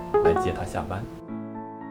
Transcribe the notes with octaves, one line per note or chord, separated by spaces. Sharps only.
G#4
G#4
F#4